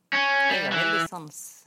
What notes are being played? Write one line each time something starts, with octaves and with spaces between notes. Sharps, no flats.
C#4
G3
E3